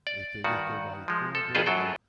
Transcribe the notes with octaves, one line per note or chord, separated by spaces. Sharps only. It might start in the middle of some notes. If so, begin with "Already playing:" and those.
D5
G2 D#3 F#4
F3 G#3
A4
G#1 F2 F4 G#4 B4 C5
F#2 F#3 A4 G5